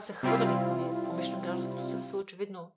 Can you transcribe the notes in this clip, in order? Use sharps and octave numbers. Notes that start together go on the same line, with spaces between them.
C3 G3 C4 E4 F4